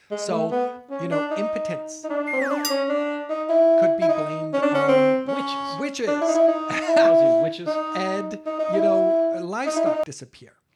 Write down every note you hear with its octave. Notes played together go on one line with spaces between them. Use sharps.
G#3
A3
B3
C#4
D4
D#4
D#4
D4
C4
C#4
D4
C#4
D4
D#4
E4
E4
D#4
C#4
D4
C#4
C4
C#4
D4
E4
D#4
E4
D#4
E4
D#4
D#4
D#4
E4
D#4
E4
D#4